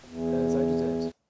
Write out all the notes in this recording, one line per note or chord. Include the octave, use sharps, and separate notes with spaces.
E2